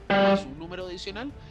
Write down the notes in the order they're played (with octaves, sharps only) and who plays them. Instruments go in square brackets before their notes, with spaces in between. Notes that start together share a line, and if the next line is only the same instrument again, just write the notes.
[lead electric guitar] G3